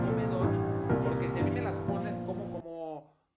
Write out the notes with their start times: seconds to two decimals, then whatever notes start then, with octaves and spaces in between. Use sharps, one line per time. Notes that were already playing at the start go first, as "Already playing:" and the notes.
Already playing: C2 A#2 F3
0.08 A4
0.40 A1 G2 E3 G3
0.89 C2 A#2 G3 A#4
1.05 A#4
1.39 G1 G2 E3 G3
1.88 A#2 F3